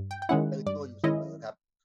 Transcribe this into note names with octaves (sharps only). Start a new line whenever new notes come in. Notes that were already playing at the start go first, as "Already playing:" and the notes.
Already playing: G2
G5
G5
D#3 G#3 C#4 E4 F#5
G2 D5
D#3 G#3 C#4 E4 D#5